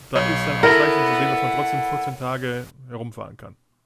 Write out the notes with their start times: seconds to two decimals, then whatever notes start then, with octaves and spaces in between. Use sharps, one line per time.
0.15 B1 C#5
0.63 E4 A4 A#4 F#5 B5